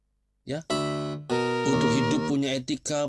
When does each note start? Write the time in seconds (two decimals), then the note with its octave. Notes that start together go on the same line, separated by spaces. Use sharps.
0.70 D2 E5 B5
1.30 B2 A#4
1.73 D#2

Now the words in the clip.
Ya. Untuk hidup punya etika,